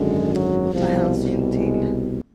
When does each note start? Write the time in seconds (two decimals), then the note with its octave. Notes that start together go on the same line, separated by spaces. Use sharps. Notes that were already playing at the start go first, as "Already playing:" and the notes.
Already playing: G#1 F#2 D3 G#3
0.32 F#3
0.73 C2 B2 F3
1.52 G#3